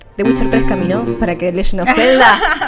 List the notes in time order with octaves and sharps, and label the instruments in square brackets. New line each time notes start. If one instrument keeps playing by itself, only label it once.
[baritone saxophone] C3
C3
G2
A#2
A#2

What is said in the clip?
The Witcher 3 caminó para que Legend of Zelda